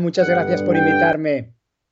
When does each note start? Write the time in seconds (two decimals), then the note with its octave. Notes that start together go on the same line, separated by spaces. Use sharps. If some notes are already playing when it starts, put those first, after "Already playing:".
0.19 G2 D3 G3 B3 D4 F#5
0.73 G5